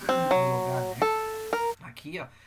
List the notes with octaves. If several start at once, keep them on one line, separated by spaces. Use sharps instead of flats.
C4
F#3
A4
A#4